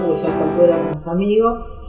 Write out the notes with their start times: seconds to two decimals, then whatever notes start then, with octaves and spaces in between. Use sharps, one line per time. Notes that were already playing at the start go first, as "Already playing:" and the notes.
Already playing: G3 E4 G4 B4
0.27 E2 B2 G3 E4 G4
0.72 D3 G3 E4 B4